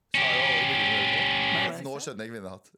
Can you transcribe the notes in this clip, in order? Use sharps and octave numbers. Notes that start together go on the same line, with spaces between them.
C#4 G4